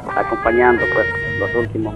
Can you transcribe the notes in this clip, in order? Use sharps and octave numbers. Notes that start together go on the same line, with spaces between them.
G4
G#4
A#4
A#4